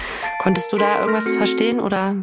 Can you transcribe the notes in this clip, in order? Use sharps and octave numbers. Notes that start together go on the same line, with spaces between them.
F5 A5 A6 C7 D7
A#4
D4 A4 A#4 C6 B6 D7
A3 F6 A#6
C4 F#4 A4 F6 C#7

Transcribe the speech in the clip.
Konntest du da irgendwas verstehen oder?